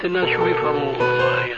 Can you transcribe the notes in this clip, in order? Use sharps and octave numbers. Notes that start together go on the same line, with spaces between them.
B2 A4
A#4
A4
B2
B2 B4
C5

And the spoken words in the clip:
الناس شو بيفهموا؟ والله